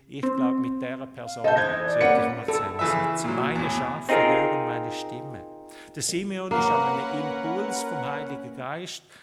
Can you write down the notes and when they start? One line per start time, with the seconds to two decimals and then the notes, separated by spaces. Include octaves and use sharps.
0.23 C4
1.25 F5
1.44 A4 C5 D#5 G6
1.57 E3 C5 D#5 G6 G#6
1.85 D5
2.01 A#3 C#4 B4 F#5 C#7
2.48 A4
2.79 C#3 E3 E5
3.24 A#2 F#3
3.55 E2 A2
4.09 C4 D#4 F4 G#4 A#4
6.51 A#3 C#4 A#4 B4 F#5